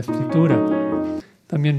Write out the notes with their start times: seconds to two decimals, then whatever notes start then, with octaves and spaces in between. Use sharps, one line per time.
0.08 A#2 D#4
0.29 C#4
0.50 F#3 A3 D#4
0.71 C#4
0.92 F2 D#4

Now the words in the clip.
Escritura. También